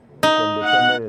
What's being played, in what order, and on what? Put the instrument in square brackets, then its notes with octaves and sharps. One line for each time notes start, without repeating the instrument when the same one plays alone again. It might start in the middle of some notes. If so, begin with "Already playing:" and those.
[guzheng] D#4
[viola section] F#5